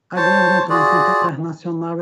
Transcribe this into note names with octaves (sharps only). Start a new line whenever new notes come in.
C5 C#5 A5
F4 F#4 G#4 D5